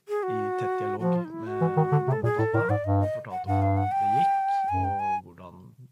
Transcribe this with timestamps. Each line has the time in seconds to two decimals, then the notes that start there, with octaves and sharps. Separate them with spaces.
0.08 G#4
0.23 F#4
1.00 F3 F#4
1.15 F4
1.25 D#4
1.31 E4
1.47 F#4
1.61 E3
1.77 D#3
1.92 D3
2.08 C3
2.12 A4
2.23 A#2 G#4
2.39 A2 A4
2.54 A2 A#4
2.70 G#2 D5
2.84 G2 D#5
3.00 D#5
3.31 F#5
3.46 G2 F#5
3.62 F5
3.77 F#5
3.92 G5
4.69 F#2 G#5
4.84 G5
4.99 G#5